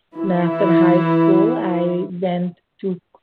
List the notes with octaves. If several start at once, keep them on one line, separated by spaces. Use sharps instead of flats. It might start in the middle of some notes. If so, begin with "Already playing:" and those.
E3 E4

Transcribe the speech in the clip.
And after high school, I went to